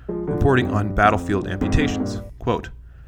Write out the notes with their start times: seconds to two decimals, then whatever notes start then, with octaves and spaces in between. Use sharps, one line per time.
0.08 F3 G#3
0.27 D3 F3
0.46 G2
0.61 F2
0.65 G2
1.04 F2
1.42 G2
1.61 F2 G#2
1.81 F2 G#2
2.00 G2 A#2